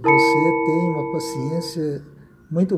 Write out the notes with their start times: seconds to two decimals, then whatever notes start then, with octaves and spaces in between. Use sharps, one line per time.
0.04 E4 A#4 A5 B5 C#7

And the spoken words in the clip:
você tem uma paciência muito